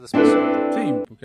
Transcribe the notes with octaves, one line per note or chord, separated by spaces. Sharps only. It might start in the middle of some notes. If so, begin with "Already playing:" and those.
C4 D4 E4 A4 B4